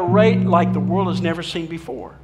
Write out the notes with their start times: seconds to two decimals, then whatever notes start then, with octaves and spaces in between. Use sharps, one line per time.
0.08 A#2 F#3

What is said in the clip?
rate like the world has never seen before.